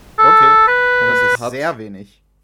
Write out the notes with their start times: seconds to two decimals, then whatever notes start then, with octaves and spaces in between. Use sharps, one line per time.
0.18 A4
0.68 B4